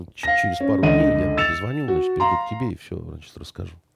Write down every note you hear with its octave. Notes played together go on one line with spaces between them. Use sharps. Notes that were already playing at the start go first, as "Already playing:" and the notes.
F5 A#6
C#4
C#2 D3 D#5 D#7
E6 A6 C#7 E7 F7
F#4
F5 A#5 C6